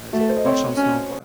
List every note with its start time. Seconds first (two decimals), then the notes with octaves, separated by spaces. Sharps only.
0.13 A3 F#4
0.21 A4
0.29 C5
0.37 D#5
0.45 C4 C#5
0.77 C#4